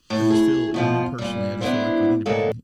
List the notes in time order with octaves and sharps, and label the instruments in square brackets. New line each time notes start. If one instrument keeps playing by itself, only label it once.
[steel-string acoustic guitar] A2
G#4
B2 F3 F4
A#2 G3
B3 D4 E4 C5
A#2 C#3 G#3 F#4 A4 F5